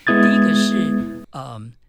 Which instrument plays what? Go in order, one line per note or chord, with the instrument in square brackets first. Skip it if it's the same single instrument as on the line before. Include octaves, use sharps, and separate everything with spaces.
[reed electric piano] G#3 B3 E4 D#6 G#6 A6